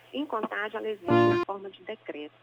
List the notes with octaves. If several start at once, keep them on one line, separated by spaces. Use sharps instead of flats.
A#2 D4 F4